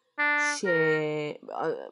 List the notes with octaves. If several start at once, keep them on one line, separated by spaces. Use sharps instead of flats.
D4
A#4